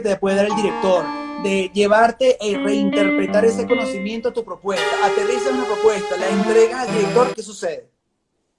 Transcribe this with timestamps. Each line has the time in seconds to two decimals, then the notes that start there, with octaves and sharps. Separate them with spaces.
0.24 G#3
0.50 D#3 G#5 A5 C#6
0.68 A#3 D#4 E5 B5
0.96 D4 E4 D5 B5
2.54 C#4
2.93 D4
3.28 G2
3.70 C4
4.76 G4 G#4 A#4 D5
6.20 A3 F4
6.85 E3 G3 D#7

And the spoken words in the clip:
te puede dar el director, de llevarte y reinterpretar ese conocimiento a tu propuesta. Aterrizas una propuesta, la entregas al director, ¿qué sucede?